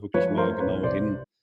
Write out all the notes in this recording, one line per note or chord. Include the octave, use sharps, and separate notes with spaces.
F3 B4 C#5
A3
A#4 C5
F3
B4 C#5
C2
C3 C5 D5